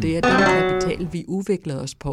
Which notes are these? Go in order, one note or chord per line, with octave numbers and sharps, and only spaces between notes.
B3
C4
G3
F#3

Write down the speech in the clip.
det er den kapital, vi udvikler os på.